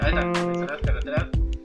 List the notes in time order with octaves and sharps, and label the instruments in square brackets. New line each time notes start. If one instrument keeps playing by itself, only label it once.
[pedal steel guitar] F3